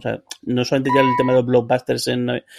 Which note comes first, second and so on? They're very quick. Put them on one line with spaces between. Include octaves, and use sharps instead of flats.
A#6 B5 B6 C#7